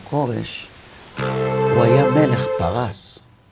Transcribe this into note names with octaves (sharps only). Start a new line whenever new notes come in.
C2 A4 C5